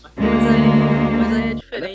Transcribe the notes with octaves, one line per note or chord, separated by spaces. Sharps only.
D2 G#3 A#3